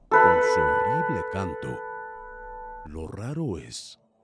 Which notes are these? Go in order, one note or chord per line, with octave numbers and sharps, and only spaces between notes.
A4 B4 B5